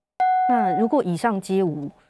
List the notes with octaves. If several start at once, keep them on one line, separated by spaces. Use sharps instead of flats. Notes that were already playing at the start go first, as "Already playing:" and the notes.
F#5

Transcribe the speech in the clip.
那如果以上皆无。